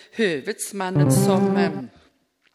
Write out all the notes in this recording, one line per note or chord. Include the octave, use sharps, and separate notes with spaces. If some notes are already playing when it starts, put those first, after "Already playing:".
D3
C3
G3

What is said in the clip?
høvedsmannen som eh,